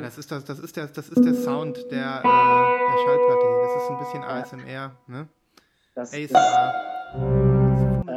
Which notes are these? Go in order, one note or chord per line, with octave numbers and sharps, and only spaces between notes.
B3
B3 B4
F5 F#5
B1 C3 G3